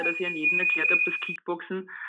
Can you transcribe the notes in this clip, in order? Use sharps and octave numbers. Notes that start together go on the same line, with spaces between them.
D#7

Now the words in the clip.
ja. dass ich an jeden erklärt habe, dass Kickboxen